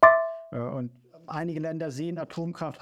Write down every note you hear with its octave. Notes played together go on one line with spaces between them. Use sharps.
E5 C6 D6 A6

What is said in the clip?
Äh, und einige Länder sehen Atomkraft